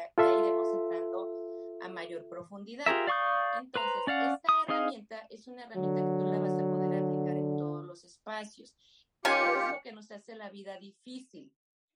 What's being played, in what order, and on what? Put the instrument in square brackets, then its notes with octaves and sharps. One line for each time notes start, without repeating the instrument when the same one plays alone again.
[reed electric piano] F4 A4 E5 C6
[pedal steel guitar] F4 G4 G#4 A#4 E5
D5 F5 C#6 D#6 G6
B4 C5 A#5
C#4 D5 F5 F#5
D#6
C4 D#4 G#4 D#5 F5
[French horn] D3 [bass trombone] F#3
[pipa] D#3 G#5 [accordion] F4 G4 [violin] C#7